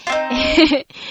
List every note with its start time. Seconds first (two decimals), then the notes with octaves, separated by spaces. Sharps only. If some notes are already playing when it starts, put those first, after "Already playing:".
0.07 F4
0.09 C4
0.12 D#4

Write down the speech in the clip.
えへへ